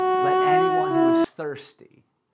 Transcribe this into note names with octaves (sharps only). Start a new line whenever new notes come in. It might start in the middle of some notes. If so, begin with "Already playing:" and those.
Already playing: F#4
E4